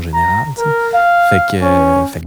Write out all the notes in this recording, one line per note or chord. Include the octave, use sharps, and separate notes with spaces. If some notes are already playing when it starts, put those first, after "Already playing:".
A#5
A#4
F5
C#4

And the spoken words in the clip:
général. Fait que, fait que